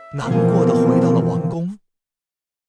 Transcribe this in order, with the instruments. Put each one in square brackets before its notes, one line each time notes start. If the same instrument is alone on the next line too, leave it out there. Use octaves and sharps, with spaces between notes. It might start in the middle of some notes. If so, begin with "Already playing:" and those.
[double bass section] B2 E3 F3 A#3 C4